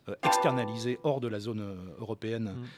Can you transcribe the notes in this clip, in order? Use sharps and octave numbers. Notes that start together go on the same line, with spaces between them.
F4 G4 B4 A5